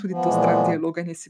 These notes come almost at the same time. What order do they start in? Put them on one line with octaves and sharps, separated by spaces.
F3 B3 E3 G#3 A#2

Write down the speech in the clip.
tudi to stran dialoga in si